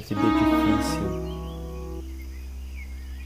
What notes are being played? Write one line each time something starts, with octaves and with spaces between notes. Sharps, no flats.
C#4 D#4
E4
A#3
C#4
E3
F#4